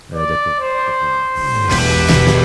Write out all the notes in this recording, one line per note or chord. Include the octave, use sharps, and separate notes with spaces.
D5
C5